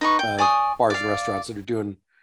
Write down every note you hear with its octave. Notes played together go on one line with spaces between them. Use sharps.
D#4 B4 C#6
G5
D5 G#5 C#6 D#6
D5 F5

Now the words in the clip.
of bars and restaurants that are doing